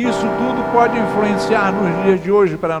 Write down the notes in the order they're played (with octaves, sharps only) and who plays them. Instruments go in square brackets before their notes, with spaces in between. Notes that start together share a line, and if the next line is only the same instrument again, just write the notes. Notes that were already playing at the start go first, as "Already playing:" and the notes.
[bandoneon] C3 E3 G3 B3 D4 A#4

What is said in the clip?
isso tudo pode influenciar nos dias de hoje para